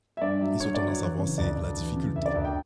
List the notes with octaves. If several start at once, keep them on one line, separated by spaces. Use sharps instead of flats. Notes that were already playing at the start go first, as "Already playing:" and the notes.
E5
G2 D5
F#3 E5
G2 C#5
D5
F#3
C#5
E3
C#3
D2 D5
D2
E3
C#3
D2 E5
D5
D2 E5
G5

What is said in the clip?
ils ont tendance à voir, c'est la difficulté.